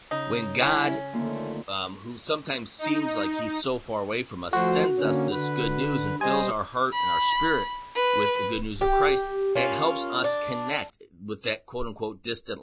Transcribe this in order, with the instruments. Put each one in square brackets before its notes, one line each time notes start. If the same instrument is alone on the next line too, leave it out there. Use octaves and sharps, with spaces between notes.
[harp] C#3 [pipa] D#4
[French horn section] G3 E4 [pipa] C#4
[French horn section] F2 D#3 A3 [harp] D3 A#3 F4
[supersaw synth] D#4
[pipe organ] F3 A3 C5 [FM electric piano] F#4
[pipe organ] D3 A#3 C#4
D3 B4
[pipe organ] G3 C5 D#5 [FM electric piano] G#5
[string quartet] B5
B4
[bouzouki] G4
A#3 C#4 F4
D4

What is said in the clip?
when God, um, who sometimes seems like he's so far away from us, sends us this good news and fills our heart and our spirit with the good news of Christ, it helps us connect with that quote unquote distant